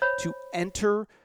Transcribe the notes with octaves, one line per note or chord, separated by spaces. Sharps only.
C5 C#5 B5